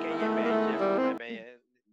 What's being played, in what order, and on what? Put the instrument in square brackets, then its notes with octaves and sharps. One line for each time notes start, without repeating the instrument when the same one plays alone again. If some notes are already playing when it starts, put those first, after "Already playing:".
Already playing: [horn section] D#3 G#3 B3 E4
[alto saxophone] A3
A#3
A3
G3
C4